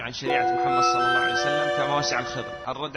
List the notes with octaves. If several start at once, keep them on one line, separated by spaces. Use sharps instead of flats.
F4 B4 F#5
E6
G6
D5
D5